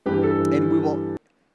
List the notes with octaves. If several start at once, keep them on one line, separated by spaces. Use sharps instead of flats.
G2 E3 G4 B4
A4
E3